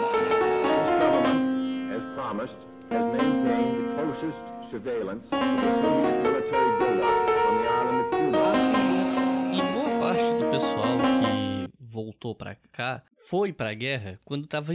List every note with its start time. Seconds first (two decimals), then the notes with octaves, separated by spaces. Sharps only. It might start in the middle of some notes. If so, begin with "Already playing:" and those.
Already playing: A#4
0.14 A4
0.31 A4
0.41 F#4
0.64 C#4
0.69 D#4
0.87 F4
1.01 D#4
1.13 C#4
1.25 C4
2.91 A#3
3.19 C4
3.46 A#3
5.32 C#4
5.41 C4
5.58 C4
5.62 A#3
5.84 D#4
6.04 F#4
6.25 A4
6.53 A#4
6.80 F#4
7.02 A#4
7.08 A4
7.28 A4
7.36 A#4
7.63 A#4
7.91 A#4
8.12 F#4
8.33 D#4
8.54 C4
8.74 C4
9.17 C4
9.58 C#4
9.86 A#3
10.14 A#3
10.41 D#4
10.62 C#4
10.83 C4
10.99 C#4
11.04 C4
11.24 C4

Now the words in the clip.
This government, as promised, has maintained the closest surveillance of the Soviet military buildup on the island of Cuba. E boa parte do pessoal que voltou para cá foi para a guerra quando estava